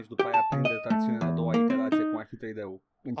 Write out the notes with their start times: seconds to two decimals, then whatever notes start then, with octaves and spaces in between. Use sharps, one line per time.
0.19 G4
0.34 A5
0.52 C#3
0.65 D#5
0.90 A3
1.21 E2
1.54 A#3
1.70 C4
1.92 D#4